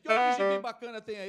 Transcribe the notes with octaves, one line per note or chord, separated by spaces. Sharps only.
A3
B3
G3